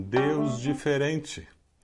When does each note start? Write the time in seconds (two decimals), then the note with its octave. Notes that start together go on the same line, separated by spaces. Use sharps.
0.16 G3 C#4
0.37 A3
0.65 C4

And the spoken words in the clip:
Deus diferente.